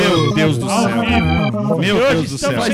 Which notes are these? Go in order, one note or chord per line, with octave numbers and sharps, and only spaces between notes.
D#6
A#2 C#6
G#3
A#2
G3
A#3
A#3
E2 G5
E2
G#3
G#3
E3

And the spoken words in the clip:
Meu Deus do Ao céu. vivo. Não, não faz Meu Hoje Deus do estamos céu.